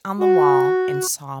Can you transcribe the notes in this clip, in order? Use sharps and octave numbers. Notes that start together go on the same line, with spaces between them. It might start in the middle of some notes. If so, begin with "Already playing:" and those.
F#4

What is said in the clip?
on the wall and saw